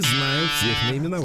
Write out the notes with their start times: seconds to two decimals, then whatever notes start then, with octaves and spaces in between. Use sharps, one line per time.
0.04 D3